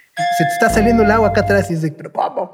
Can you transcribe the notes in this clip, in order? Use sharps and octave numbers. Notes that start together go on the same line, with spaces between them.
F5 G#6 A6
A1 G2